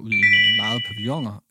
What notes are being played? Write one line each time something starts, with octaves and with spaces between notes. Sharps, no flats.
D7
B6
F#7
F#7